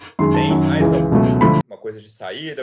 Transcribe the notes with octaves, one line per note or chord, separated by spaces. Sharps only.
F#2 D#3 G#3 C6
A5
F#2 D#3 F#3
C#2 C#3 E3
C#2 B2 F#3 A3
D3 F3 A3 B5